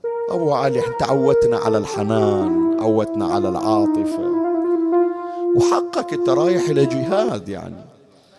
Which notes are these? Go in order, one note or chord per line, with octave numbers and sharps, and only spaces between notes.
A#4
B4
A#4
A4
G4
G4
F#4
D#4
E4
F4
E4
D#4
E4
F4
E4
F4
E4
F4
E4
F4
F4
E4
F#4